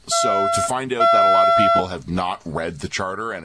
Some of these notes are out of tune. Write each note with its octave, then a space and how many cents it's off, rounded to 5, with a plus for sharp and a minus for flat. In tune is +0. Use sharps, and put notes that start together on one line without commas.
E5 +45
E5 +45